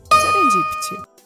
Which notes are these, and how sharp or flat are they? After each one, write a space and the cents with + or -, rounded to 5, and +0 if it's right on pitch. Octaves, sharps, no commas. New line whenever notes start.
D#5 -15